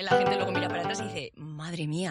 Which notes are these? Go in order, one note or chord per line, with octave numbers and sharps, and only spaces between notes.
G3 B3
G3
A2
A2 D4
A2
G3
A2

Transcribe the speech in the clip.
La gente luego mira para atrás y dice, madre mía.